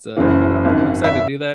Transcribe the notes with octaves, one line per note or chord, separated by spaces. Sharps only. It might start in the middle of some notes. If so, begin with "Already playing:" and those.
F#1 F#2 C#3 E3
G#1 F#2 D#3
E5